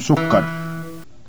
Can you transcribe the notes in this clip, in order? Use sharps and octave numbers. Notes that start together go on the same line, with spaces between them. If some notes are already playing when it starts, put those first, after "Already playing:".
E3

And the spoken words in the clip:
سكر؟